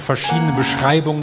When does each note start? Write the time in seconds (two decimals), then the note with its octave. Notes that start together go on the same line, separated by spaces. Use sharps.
0.24 G#5
0.29 A#3 F#5
0.54 C#3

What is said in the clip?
verschiedenen Beschreibungen